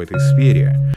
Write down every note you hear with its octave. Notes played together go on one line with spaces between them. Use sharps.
C#3